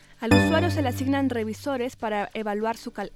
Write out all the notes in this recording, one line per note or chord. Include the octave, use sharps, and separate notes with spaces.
G2 A6 D#7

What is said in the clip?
Al usuario se le asignan revisores para evaluar su,